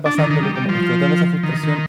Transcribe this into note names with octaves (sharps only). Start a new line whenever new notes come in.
D4
D#3
D#3
G3
G3
F3
D#3
D#3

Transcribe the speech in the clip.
pasándole, como enfrentando esa frustración